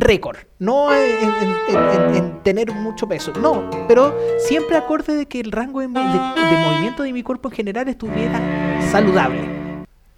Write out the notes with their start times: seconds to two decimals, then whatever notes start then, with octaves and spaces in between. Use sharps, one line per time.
0.88 A4 C6
1.74 E2 E3 D5 D#5 E6
2.69 F3
3.19 D#4
3.35 F#2
3.53 A3
3.72 F3
4.04 A#2
4.28 E5
4.45 B4
4.59 D#5
4.73 B3
5.95 C4
6.36 E4
8.06 D2 F3